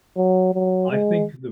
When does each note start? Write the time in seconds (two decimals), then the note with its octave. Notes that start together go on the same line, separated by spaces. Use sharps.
0.17 F#3
0.54 F#3
0.91 G#3